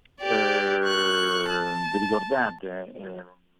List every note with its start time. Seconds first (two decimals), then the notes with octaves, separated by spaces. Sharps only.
0.21 G4 D5
0.85 C#6 F#6
1.50 A5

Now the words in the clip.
vi ricordate eh,